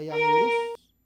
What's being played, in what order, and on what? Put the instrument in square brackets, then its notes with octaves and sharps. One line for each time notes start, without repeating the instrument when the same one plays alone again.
[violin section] A#4